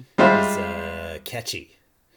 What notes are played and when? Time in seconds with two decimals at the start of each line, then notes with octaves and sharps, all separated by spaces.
0.18 G3 G#3 F4 C5 E5